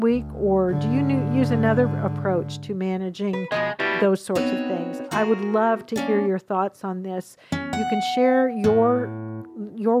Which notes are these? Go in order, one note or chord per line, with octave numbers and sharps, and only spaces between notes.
D2
G#2 D3
B4
B2 F3 G#3 D#5
B2 G3 E4
B3 C4 D#4 F#4 B4 C#5
A#3 F#4 G#4 A#4
A#3 C#4 D4
C#4
F#5
A2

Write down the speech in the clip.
week, or do you use another approach to managing those sorts of things? I would love to hear your thoughts on this. You can share your your